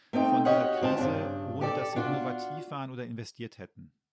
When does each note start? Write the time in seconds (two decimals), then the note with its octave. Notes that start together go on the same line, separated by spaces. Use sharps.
0.13 A3 C4 D#4 G5
0.45 F#4 G4 C#5 D#5 F5 F#5
0.81 G#2 C4 F4 A5
0.97 G2 C#3 D4
1.61 G4 A4 D5
1.96 D4 F4 F#4